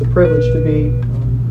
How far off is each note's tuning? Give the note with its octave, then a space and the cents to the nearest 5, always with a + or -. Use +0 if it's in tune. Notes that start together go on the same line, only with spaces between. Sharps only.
B4 -30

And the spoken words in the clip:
a privilege to be um,